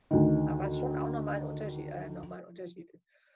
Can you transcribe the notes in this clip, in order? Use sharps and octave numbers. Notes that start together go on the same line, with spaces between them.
D2 D#3